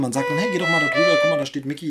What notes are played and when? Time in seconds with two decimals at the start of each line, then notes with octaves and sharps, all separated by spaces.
0.17 B4
0.62 E5
0.95 D5